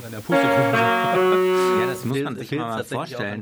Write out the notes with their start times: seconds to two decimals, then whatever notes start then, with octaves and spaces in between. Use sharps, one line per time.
0.31 A#3 C#4
0.73 F#3 A#3
1.14 F#3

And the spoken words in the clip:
kann. Der Pustekuchen so. Ja, das muss man sich mal, mal vorstellen.